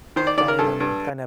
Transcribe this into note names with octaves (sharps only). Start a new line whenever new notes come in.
D#3 C5
D5
D#3 D5
A#4
G2 A4
G2